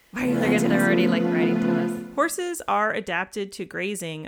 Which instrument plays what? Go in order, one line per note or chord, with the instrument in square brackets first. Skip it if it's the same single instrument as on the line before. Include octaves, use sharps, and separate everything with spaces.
[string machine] C#3 F3 A3 B3 F4 B4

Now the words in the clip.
Why are you They're, lying they're us?" already like writing to us. Horses are adapted to grazing.